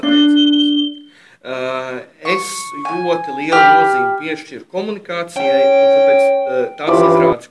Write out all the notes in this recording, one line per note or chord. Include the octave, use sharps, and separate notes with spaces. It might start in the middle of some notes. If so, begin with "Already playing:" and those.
D4 G7
C#6
G#5
G4 B5 F6
C#4 G5
C#2 G2 E3 F3 B5 D6